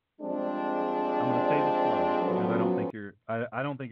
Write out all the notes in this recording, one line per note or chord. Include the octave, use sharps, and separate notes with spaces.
F3 G3 G#3 C4 D4
B2 F3 F#3 B3 C#4 A4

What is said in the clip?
I'm going to say this slow because I don't think you're I, I don't think